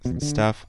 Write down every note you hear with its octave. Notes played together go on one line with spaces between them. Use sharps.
B2
E2
B2
D3